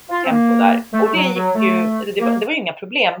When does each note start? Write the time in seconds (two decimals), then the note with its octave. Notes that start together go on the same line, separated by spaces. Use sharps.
0.10 F4
0.25 C4
0.31 A#3
0.93 A3
1.04 A3
1.15 F#3
1.36 F#3
1.56 A3
2.20 A#3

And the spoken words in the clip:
tempo där och det gick ju, alltså, det var, det var ju inga problem.